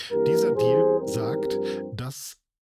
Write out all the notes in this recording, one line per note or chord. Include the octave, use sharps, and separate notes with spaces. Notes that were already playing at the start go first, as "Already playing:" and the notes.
G2 E3 G3 A#3 G4 A#4
E2 E3 G3 C4 G#4 C5
G#2 E3 G3 C4 G4 A#4
G2 F3 C4